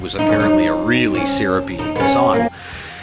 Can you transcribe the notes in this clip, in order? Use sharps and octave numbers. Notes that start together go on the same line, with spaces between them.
D#4
C#4
D#4
C#4
D#4
B3
C#4
A#3